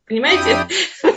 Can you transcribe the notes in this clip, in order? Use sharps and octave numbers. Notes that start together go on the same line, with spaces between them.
F2 D4 E4 G4 G5 D#6